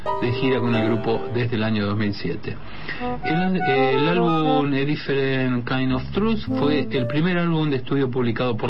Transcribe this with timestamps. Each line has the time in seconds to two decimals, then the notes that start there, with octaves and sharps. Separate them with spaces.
0.06 G4 D#5 A#5 B5
0.73 D#2 E5 E7
3.00 B3
3.23 F#5
3.60 F#5
3.74 C4
3.91 A4
4.14 A#3
4.27 D#6
4.44 C4
5.90 C#2
6.47 A2 A3 C4
6.95 D5